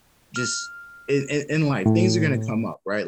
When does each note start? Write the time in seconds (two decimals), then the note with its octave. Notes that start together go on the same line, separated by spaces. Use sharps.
0.36 F6
1.86 A2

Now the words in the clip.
just in, in, life, things are going to come up, right?